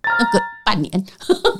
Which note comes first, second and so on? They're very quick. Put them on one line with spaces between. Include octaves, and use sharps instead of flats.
A6 A#5 F6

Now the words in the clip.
那个半年，